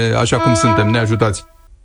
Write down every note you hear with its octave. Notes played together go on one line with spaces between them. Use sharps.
E4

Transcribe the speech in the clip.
așa cum suntem, ne ajutați?